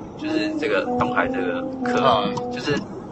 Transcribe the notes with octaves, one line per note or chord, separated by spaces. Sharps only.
D#4
D4
B3
C4
B3